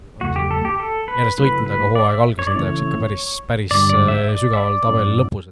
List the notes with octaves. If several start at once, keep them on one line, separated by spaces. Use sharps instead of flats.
E2 C#3 F#3 A3 F#4
G4
A4
G4
A4
B4
C#3 F#3 A3 E4 B4
B4
D5
E5
C#5
D5
C#3 E3 A3 C#4 E4 C#5
G2 D3 G3 D5
D5
E5
D5
E5
D5
G2 F#3 C#4 E4